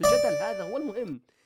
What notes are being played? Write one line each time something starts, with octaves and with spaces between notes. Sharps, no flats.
D5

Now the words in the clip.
الجدل هذا هو المهم.